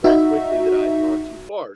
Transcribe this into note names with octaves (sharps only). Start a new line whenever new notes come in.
D#4 F#4 E5